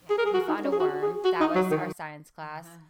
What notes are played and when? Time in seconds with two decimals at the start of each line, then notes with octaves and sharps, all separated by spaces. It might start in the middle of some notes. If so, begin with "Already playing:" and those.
0.10 G#4
0.18 A#4
0.26 G#4
0.34 F#4
0.49 D#4
0.64 C#4
0.72 G#4
0.80 F#4
1.02 G#4
1.25 F#4
1.41 D#4
1.55 F#3
1.71 D#3